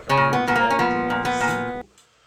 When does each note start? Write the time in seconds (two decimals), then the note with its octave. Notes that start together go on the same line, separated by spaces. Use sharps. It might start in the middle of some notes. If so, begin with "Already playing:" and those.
0.09 C#3 C#4
0.17 A#2
0.33 B3
0.47 A#2 B3
0.56 A#3
0.70 C#4
0.79 F3 B3
1.10 A#2
1.25 B3
1.41 A#2